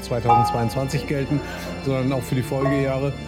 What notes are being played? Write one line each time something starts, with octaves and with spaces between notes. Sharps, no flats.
F#5 G#5 B5 D#6
G4 E5